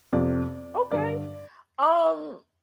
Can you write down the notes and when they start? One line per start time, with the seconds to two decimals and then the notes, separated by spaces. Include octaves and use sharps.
0.13 F2 C3 D5
0.91 G2 D3 D5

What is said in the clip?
Okay. Um.